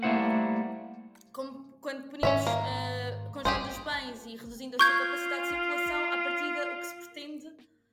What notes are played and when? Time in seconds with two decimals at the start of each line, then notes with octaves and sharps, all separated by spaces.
0.03 G3 A3 A#3 E4 C5 F#5
2.23 G#2 D#3 G#3 C#4 C#5 E5
2.47 A#3
3.45 A1 G2 G4 G#4 C5
4.79 F4 C#6 G6 G#6